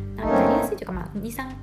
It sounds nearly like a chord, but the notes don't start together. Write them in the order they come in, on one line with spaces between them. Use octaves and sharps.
A3 D#4 A#3 C#4 C4